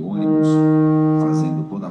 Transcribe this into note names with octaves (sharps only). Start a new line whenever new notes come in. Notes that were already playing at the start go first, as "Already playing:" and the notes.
D#3